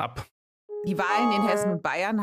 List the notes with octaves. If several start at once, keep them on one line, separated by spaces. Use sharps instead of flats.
G#4
G#2 G#4 C#6
G#3